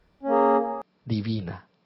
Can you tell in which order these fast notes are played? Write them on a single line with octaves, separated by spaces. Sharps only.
C#4 A#3 G#4